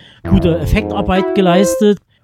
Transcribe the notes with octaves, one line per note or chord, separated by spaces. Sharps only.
F2 E4
G#2
E4 F#4
C5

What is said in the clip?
gute Effektarbeit geleistet.